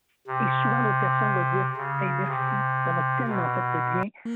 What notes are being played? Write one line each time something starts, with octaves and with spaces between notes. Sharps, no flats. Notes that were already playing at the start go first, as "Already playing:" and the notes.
C3
C#3
C3
B2